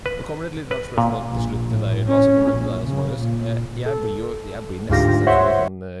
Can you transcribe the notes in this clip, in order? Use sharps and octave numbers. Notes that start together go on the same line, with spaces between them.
B4
B4
A#2
A#1
A2
C#4
A#1
C#3
A#2
A4
D2 G#2 F4 G4 A#6
C5 C#5 E5 F#5 C6